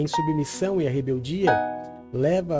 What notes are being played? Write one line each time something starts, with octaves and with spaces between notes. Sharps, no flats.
A#5
D#4 F#5 G#5